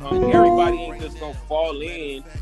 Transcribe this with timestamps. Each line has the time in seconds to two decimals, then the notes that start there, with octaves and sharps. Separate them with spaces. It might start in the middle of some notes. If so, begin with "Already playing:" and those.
0.11 F#4
0.22 B3
0.34 F4